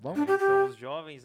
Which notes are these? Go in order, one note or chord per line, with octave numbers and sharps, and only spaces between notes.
D4
G4
G4